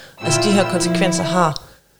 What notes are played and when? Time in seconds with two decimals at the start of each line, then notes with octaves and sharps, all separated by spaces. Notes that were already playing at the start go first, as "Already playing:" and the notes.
0.22 A#2 E4 F4 G5 E6
0.74 F3 E4